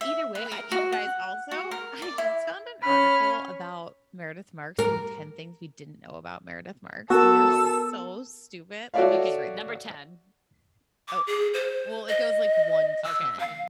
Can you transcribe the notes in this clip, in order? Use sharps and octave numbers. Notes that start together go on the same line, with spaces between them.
E5
B4
A#4
F#4
F#5
F#4
A#4
D5
E4
C#4 B5 F6
A#4
B3 F#4 A4 A#4 E6
F#4 A4 C#5 D5 E5 F5
D6
G#4
C5
D#5
E6
F5